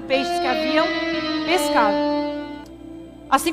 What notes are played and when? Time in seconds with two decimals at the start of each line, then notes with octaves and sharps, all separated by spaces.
0.13 F4
0.46 D#4
0.80 E4
1.14 D#4
1.47 D4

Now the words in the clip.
peixes que haviam pescado. Assim